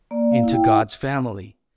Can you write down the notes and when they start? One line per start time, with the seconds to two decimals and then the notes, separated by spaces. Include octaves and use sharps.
0.11 A#3 D5
0.32 F5
0.43 E4 F5
0.53 G5